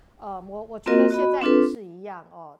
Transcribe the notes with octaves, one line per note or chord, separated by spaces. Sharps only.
A#3 C4 F4 F#4 A#4 D#5
F#4 D#5 B5
C4 D4 F4 A4 B4